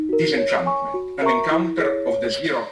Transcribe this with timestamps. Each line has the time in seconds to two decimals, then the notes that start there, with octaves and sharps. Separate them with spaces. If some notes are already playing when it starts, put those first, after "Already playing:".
Already playing: D#4
0.09 F#4 A#4
0.38 C#5
0.66 G#5 C#6
0.94 F#4
1.22 A#4 E5 A#5 C#6
1.51 E4
1.79 G#4 C#5
2.07 C#5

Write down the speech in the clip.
disenchantment, an encounter of the zero